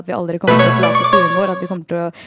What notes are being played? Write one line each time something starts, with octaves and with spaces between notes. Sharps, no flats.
B2 A3 B4 B5
C#5 C#6
D5 D6
C#6
D6
C#5 C#6